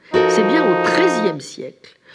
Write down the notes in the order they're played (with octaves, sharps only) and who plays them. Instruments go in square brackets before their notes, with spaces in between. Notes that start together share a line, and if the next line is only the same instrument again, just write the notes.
[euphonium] F3 [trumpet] D#4 [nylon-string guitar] F#4 A4 A#4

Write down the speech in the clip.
C'est bien au XIIIe siècle